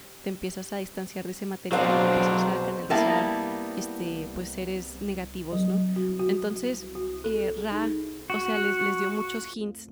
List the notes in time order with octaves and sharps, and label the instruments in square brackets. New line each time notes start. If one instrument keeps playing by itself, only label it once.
[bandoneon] B2 C5 [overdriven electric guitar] F#3 C4 [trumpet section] D4 [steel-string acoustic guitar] G#4 F5 F#5
[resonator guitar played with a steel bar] G3 A#3 B3 E4 A5
[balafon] F#3
F#4
F#4
F#4
F#4
A4
G#4
D#4
[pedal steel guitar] F#4